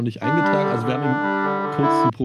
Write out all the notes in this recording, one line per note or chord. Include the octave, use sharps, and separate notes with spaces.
D4
G3
D3
D3
D4
G3
D3
D3
E4